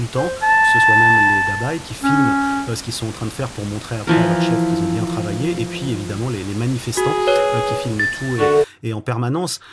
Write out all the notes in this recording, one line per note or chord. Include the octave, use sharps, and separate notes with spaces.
C5
A5
C#4
E3 F3 A#4
F#4 G#4
B4 C#5
A6
D3 A3 F#4 A#4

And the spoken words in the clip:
le temps, que ce soit même les dabai qui filment ce qu'ils sont en train de faire pour montrer après à leur chef qu'ils ont bien travaillé, et puis évidemment les, manifestants qui filment tout et, et en permanence.